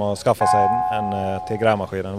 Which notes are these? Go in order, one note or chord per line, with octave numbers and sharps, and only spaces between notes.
F#5 G#5 C6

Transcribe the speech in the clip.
att skaffa sig en, en eh, till grävmaskinen?